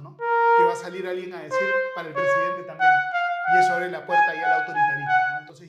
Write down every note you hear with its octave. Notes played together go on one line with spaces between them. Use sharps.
A#4
C5
C#5
F#5
F5
F#5
G#5
F#5
G#5
F#5